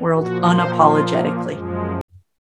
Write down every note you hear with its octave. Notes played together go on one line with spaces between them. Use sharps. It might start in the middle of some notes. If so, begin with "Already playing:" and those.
A#2 F3 F#4
C5
F4
A#3
F#2 F3 G#3